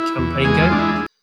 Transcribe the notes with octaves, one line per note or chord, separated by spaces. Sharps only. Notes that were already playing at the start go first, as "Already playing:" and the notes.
Already playing: E4
E2
G#3 G#4
F4
G#3 D4
E4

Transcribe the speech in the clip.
campaign game.